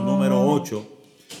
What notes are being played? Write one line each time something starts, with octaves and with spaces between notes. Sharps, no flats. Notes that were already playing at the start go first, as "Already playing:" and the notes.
Already playing: G3
F3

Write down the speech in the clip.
número 8